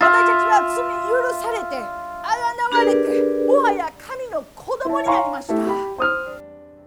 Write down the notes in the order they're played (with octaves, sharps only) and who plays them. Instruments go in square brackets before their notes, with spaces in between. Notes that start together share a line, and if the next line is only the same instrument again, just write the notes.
[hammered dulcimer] F4 E5
[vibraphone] D4 G4 G#4 A#4 B4 D5
[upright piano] E4 A5
C#5 F5 G#5 A#5 C6 C#6
A3 E4 G4 A4
G4 B5
C5 D#6 F6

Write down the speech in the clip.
私たちは罪許されてあがなわれてもはや神の子供になりました。